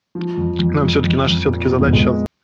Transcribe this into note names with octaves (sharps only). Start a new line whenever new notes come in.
F3
F2
F2
F2
F2
F2
A#2
B3
G#3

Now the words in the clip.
нам все-таки наша все-таки задача сейчас